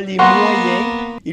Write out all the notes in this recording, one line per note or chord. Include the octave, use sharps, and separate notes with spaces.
A#3 B3 F#5 C6 C#6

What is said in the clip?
les moyens. Et